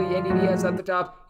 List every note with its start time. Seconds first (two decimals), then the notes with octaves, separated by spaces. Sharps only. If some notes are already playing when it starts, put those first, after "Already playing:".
Already playing: F#2 D3 F3 G3 F4
0.30 A2 F3 F#3 G#3 F#4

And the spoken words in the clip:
Yandy Diaz at the top.